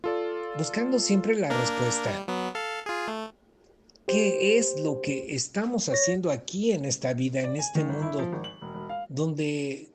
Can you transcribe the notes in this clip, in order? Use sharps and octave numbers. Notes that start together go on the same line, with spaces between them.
F4 A4 D5
A#3 D4 A#4
G3
F#3 B3
A4 F5
F4 G#4
A3
G4 C5
C#5 A#6
D5
G#5
D#3
G1
E4
F3
G#1
F#7
E1
E1
F5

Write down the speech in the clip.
buscando siempre la respuesta. ¿Qué es lo que estamos haciendo aquí en esta vida, en este mundo, donde